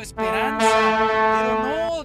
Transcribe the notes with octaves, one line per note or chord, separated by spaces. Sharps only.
A3
A3
A3